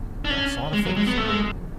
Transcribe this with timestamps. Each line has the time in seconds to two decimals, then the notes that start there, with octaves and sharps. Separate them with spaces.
0.25 D4
0.30 C#4
0.73 G#3
0.85 F#3
0.97 G#3
1.07 B3
1.17 A3
1.28 G#3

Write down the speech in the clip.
uh, side effects, and then